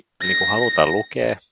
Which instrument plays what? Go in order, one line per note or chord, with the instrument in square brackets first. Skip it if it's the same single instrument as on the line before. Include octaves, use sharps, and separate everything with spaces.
[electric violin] A#6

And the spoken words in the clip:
niin kuin halutaan lukea,